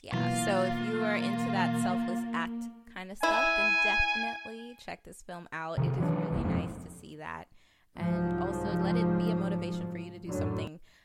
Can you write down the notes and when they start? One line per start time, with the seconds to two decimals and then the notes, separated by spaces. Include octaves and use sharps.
0.13 B2 E3 F#3 A#3 F4
3.23 E4 G#5
5.78 C3 D#3
6.00 E3 F#3 C#4 D4
6.31 F#1 C2
6.44 E1 F2 G#2
7.96 C2 G#2 F3 F#3
10.26 F#2 A2 D3 F#3